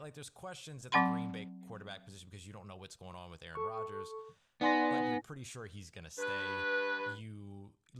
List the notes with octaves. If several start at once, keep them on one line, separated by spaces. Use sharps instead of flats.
F#3 C4 F#5 B5 C6
A4 C#6
B3 D#4 D5 F#5 G#5 C6 A#6
G2 B4